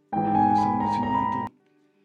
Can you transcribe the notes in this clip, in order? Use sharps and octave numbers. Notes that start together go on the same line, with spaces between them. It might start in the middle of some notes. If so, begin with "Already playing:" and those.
G#2 E3 G5
G#5
B5
A#5
A#5
B5